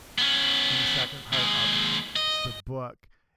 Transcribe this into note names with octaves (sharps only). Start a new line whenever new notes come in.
B3 C#4
D#2 G#3
D#5